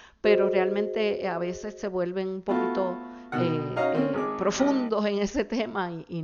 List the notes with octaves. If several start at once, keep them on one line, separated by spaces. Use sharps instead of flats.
F#4 G#4 C5 D#5
A3 B3 F4 F#4
B2 D#3 F#5
C#4 D#4 F#4 D#5 F5 A#5
A#3 C4 C#4
G#1 G#4 D6
G#1 G4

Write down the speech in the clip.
Pero realmente a veces se vuelven un poquito eh, eh, profundos en ese tema y,